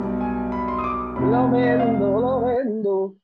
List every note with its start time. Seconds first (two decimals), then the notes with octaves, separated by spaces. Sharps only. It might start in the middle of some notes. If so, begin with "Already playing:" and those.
Already playing: B1 B2 G3
0.21 G#5
0.52 B5
0.68 C6
0.78 D#6
0.84 D6
1.16 F1 F2 C3 F3 B5
1.32 G#5
1.64 D#5
1.79 F5